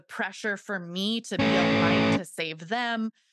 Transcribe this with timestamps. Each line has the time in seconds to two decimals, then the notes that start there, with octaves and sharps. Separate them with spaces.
1.39 A3 C#4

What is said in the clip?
pressure for me to be a light to save them,